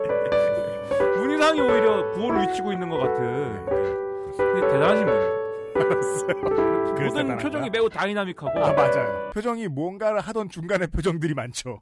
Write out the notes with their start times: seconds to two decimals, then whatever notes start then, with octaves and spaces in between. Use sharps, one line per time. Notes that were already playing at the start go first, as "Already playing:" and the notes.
Already playing: A4 C#5
0.09 B4 D5
0.32 B4 D5
0.91 C#5
1.00 G4 B4
1.58 B4
1.68 A4 C#5
2.29 E4
2.35 F#4
2.95 B4
3.04 F#4 A4
3.67 C#5
3.71 G4 B4
4.39 G4 B4
4.62 A4 C#5
4.84 B4 D5
5.07 A4 C#5
5.75 G4 B4
6.43 G4
6.51 A4
6.58 E4 G4
8.47 E5
8.56 D5
8.67 C#5
8.77 B4 D5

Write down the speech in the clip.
문희상이 오히려 구호를 위치고 있는 것 같은. 예. 근데 대단하신 분입니다. 알았어요. 모든 대단하다. 표정이 매우 다이나믹하고. 아 맞아요. 표정이 뭔가를 하던 중간에 표정들이 많죠.